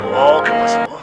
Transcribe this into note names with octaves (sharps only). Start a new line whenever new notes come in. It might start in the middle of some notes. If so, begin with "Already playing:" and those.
Already playing: G#2 F3 G#3 C4
F4
F#2 D#3 A#3 C#4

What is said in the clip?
no. Oh, ¿qué pasó?